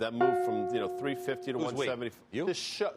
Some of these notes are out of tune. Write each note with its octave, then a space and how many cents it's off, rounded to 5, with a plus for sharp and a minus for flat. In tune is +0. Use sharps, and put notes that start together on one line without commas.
F#4 -15 F5 +20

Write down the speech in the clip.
That moved from you know 350 to Who's we? 170. You? This show.